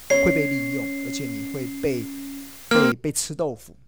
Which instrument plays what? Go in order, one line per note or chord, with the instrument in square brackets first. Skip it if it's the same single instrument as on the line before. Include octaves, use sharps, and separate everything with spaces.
[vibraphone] C#4 [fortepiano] C#5 [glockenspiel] C7
[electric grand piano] A#3 C4 [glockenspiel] F6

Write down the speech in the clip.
会被利用，而且你会被被被吃豆腐。